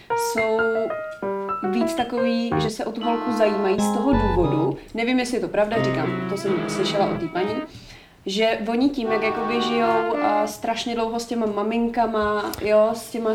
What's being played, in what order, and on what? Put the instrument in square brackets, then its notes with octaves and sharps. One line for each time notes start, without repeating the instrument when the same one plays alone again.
[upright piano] A#4
C7
F6
E5
D#5
G3
E6
F#4
E4
G7
C5
D#2
[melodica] A3 F4 E5 [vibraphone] D#4
[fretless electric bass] G#3 [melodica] C4 [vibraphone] G#4 G#5 A#5
[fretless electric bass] F#1 [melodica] B4 A5
[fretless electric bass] C#3 [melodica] G3 D#6
[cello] C3 D#4
[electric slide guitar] F#3 [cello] E4
[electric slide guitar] D#3 E3 G#3
D#4
[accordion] D#3 F#4 G4
[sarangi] F4
[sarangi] D4 [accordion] F5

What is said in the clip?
jsou víc takový, že se o tu holku zajímají z toho důvodu, nevím, jestli je to pravda, říkám, to jsem slyšela o té paní, že oni tím, jak jakoby žijou a strašně dlouho s těma maminkama, jo, s těma